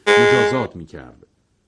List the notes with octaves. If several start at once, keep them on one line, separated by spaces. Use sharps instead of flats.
G#3